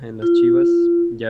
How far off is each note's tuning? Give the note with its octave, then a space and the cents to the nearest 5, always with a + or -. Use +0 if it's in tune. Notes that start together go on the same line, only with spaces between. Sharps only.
F4 -30